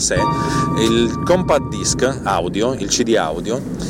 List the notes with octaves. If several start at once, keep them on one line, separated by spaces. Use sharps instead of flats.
D#2 C#3 E3 A#5 D6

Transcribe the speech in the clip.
sé, il compact disc audio, il CD audio,